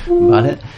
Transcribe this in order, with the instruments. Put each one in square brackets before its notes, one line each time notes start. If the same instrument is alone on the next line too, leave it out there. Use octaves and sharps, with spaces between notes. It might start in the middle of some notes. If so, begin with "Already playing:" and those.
[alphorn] F4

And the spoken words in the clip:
vale?